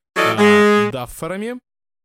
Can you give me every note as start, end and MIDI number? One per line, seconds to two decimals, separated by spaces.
0.17 0.31 52
0.17 0.31 54
0.17 0.31 65
0.17 0.31 69
0.17 0.31 74
0.17 0.31 75
0.38 0.87 56